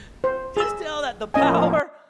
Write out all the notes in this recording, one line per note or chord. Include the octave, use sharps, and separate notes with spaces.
C5
G#4 E6
A2 F3 A#3 C#4 D#5 G#5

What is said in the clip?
just tell that. The power